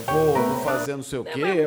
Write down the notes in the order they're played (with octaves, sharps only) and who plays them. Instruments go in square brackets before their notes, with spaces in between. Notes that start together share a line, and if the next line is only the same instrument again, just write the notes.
[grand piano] D#2 A#2 [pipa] G4 C#5 G5
[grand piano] C3 A3 B3 [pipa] A#4 B4
[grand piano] C5 C#5
[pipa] D4 D5 [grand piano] A#4 E5 D#6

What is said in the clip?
vou, vou fazer não sei o é, quê.